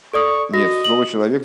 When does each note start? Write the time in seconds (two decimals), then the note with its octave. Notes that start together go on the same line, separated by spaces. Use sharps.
0.13 A4 D5 C#6 D#6
0.54 F#4 D#5 A#6
0.84 F#7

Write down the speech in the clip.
Нет, слова человек